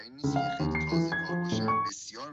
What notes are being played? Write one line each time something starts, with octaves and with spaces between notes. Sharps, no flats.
C#2
F5
D#2
C7
E3
G#6
F3
A2
C#6